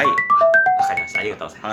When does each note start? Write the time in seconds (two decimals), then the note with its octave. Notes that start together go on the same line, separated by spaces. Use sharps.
0.05 C#6
0.18 B6
0.30 D6
0.41 E5
0.54 G6
0.66 F#5
0.79 G5
0.97 C#7
1.15 C#7